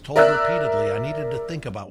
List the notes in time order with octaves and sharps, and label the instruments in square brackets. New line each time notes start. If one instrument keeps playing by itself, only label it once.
[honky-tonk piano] A#4 D5 E5 E6 F#6